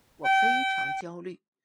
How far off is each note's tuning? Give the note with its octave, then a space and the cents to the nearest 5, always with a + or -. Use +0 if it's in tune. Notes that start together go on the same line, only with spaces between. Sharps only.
G5 -25